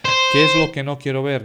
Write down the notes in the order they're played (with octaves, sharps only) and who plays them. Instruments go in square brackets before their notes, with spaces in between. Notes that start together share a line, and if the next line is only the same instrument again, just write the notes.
[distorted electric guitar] C5